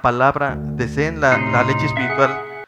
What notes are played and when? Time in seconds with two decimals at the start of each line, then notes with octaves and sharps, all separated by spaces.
0.49 D2
1.32 A2 C3 D#4 C6
1.97 E5 F#5
2.10 G#4 C#7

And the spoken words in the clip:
palabra, deseen la, la leche espiritual